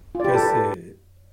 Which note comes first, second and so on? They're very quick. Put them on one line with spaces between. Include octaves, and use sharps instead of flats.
F4 D5 G4 B4 A4